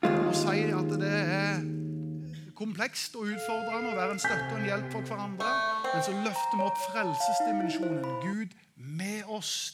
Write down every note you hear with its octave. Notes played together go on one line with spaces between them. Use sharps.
D#2 G#3 F4
A4 F5
C3 G#5 G6 B6
A3
C4
A#5
C#5
A5
F5
D#4
E4
C5
B5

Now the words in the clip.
og si at det er komplekst og utfordrende å være en støtte og en hjelp for hverandre. Men så løfter vi opp frelsesdimensjonen. Gud med oss.